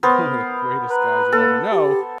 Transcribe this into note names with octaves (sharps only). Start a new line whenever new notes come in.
B3 A#4 C5
B4 A#5
A#3 A4
G4